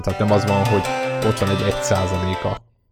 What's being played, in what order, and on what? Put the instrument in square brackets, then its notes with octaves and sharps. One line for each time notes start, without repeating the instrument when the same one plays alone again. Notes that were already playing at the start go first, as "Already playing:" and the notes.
Already playing: [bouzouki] B3
G3
C3
C3 D4
A3 B3
F3 C4
C3
G3 E4
C3
D4
G3
D4
C3
D3 E4
A3
F3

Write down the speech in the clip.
Tehát nem az van, hogy ott van egy 1% a